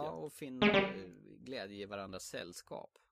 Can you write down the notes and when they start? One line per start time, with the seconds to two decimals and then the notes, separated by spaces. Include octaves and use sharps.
0.62 G#3
0.74 G3